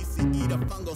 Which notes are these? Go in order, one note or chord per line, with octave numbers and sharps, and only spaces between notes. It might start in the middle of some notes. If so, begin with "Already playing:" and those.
C#3
B2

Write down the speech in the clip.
a fungal